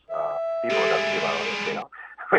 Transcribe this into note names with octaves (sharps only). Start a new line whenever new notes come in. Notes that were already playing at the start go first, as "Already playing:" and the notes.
E5
G3 G#3 G4 A4